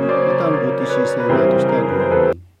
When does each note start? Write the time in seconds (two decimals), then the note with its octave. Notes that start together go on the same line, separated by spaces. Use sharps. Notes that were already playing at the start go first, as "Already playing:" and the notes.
Already playing: C#3 F#3 A#3 C#4 C#5
0.08 C5 D5
0.89 B4 C#5
1.20 B4
1.29 C#3 E3 G3 C4 A#4 C5
1.69 G#4 A#4
1.89 B4
2.00 C5
2.11 A4 B4